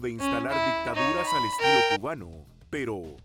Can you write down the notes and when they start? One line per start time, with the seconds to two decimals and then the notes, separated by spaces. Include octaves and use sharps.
0.20 C#4
0.49 E4
0.95 D#4 C#5
1.26 B5
1.59 A#4 G5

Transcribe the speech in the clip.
de instalar dictaduras al estilo cubano, pero